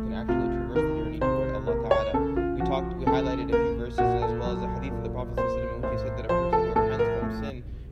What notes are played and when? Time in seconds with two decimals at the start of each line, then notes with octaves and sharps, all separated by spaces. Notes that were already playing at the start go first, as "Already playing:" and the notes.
Already playing: A3
0.28 C3 F4
0.75 D#3 A#4
1.21 C3 C5
1.67 A#3 A#4
1.91 C#5
2.13 C#3 A4
2.36 F4
2.60 F3 F#4
3.06 C#3 A4
3.52 A#3 A#4
3.98 A#2 F#4
4.22 A4
4.45 F#3
4.91 A#2
5.37 A#3 C5
5.83 A2 C5
6.29 F3 C5
6.53 A4
6.75 A2 A4
6.99 A#4
7.22 A3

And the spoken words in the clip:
can actually traverse the journey toward Allah Ta'ala. We talked, we highlighted a few verses as well as a hadith of the Prophet in which he said that a person who repents from sin